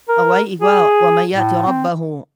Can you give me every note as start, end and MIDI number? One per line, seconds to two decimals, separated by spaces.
0.08 0.41 70
0.62 1.22 68
1.34 1.62 45
1.67 1.85 60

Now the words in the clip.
เอาไว้อีกว่าวามายะติรับบะฮู